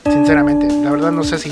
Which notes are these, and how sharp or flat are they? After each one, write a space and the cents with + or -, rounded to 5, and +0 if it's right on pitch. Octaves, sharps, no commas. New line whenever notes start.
D4 +0 D5 -10 A5 -5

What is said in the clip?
sinceramente. La verdad no sé si